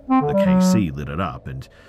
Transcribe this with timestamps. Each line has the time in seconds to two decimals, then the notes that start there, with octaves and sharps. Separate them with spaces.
0.10 C4
0.22 D3
0.33 G3
0.45 F#3